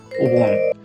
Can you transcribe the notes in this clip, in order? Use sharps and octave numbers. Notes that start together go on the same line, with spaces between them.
C5
A#4
D5
D#5
D5